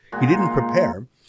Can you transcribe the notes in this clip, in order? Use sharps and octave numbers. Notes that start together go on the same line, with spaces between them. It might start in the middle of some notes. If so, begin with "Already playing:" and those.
A#2 G#3 F#4
F4
D#4
F4